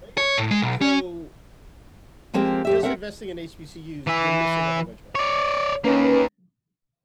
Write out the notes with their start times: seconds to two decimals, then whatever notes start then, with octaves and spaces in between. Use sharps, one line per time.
0.18 C#5
0.38 A2
0.51 G#3
0.62 B1
0.81 C#4
2.34 F3 G#3 A#3 C4 G4
2.65 F2 G4 E5
2.83 C4 A#4 E5 F#5
4.07 E3 E4
5.15 C#5 D5
5.85 D#3 A#3 C#4 B4